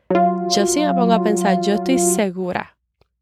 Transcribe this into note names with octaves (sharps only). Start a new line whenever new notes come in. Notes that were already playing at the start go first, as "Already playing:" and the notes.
F#3 F4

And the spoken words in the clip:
Yo sí me pongo a pensar, yo estoy segura